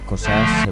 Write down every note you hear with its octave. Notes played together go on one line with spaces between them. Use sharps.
D3 F3 A3 C5